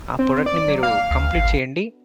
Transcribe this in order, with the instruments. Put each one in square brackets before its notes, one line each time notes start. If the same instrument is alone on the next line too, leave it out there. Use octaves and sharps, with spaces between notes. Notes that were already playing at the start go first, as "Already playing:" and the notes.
[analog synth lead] C4
D5
[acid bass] F#3
[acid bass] A#3 [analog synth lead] F5
[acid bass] D2
G#1